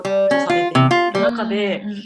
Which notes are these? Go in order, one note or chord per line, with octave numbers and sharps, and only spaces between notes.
G3
C#4
F4
C3
F4
G3